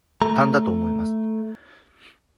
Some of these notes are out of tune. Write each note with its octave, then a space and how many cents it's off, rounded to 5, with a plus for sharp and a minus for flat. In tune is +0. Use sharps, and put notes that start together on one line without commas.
A3 +0 A#5 +0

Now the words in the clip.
たんだと思います。